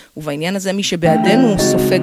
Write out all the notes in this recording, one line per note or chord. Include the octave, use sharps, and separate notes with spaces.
E3 A3 D4 E5 G5 A#6
F4 C#5
C#3 G#3 C4 D#4 F#4 D#5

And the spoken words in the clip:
ובעניין הזה מי שבעדנו סופג